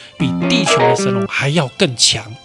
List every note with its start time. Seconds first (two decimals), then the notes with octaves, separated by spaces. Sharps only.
0.20 F2
0.42 F3 C#4
0.66 A#4 B4 D5 E5 G#5
0.79 G#4 A#4 C#5 D#5 F#5 A#5
0.98 G3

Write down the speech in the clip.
比地球的神龙还要更强。